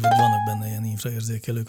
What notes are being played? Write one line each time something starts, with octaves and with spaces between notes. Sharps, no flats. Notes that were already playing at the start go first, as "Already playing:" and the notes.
F5
G5
G#5